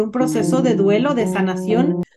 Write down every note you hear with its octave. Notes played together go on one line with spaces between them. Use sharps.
D#3
F3
E3
F#3
F3